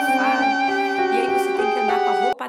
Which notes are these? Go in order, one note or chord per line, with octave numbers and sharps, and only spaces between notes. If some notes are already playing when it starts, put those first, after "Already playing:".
Already playing: C#4 D4 G5
C4
C#4
G4
F#4
G4
G#4 G5
G4 F#5